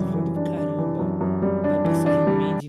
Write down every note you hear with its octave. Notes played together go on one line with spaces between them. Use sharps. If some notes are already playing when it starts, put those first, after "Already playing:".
Already playing: F#2 E3 G3
E3
D4
D4
E3
F#2
F#2
G3
D4
E3
D4
G3